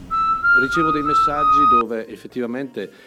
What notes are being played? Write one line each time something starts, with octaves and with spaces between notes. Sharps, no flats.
E6
F6
D#6
E6
D#6